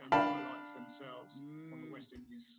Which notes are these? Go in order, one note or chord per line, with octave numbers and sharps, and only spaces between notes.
D4 F5 G5 A5 B5